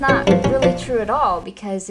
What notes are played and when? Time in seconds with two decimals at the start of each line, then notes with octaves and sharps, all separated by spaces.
0.09 A1 C#5
0.27 G2 F3 D4
0.44 A1 C#4
0.62 F3 D4